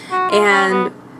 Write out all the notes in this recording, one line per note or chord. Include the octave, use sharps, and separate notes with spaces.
F#4
F4
C#4
B3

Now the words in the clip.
and